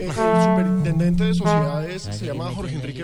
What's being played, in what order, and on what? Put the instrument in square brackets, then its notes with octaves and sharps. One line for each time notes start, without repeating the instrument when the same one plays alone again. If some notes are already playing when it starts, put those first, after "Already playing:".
[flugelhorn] A3
[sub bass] F3
F#3
D3
D#3
E3
F3
[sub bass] E3 [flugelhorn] G#3
[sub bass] D#3